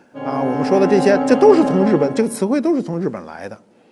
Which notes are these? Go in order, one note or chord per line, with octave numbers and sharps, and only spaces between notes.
A#2 D3 G#3 C4 C#4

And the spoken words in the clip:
啊，我们说的这些，这都是从日本，这个词汇都是从日本来的。